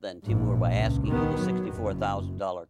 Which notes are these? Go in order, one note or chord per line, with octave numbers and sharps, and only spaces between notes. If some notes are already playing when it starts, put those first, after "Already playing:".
A#1 G#2
C#2
D#3 B3
F#3
F#1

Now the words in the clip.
then, Timur, by asking you the $64,000